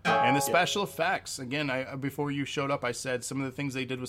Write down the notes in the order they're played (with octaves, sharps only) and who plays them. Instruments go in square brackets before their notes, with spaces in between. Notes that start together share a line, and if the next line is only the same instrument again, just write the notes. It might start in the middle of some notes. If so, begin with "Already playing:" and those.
[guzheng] G#4 C#5 E5 F5 G5 G#5